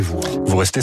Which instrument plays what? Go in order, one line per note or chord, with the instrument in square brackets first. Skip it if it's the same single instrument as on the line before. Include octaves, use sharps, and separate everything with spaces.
[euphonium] F#3 [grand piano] D#4
[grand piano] C#3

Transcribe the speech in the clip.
voix. Vous restez